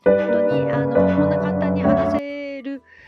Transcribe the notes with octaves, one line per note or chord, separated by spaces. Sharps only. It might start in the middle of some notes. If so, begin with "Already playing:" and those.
G3 B4 D5
A#3
C#3
C#3
F#2 B4 D5
D3
F#2
F#2
D2 C#5 E5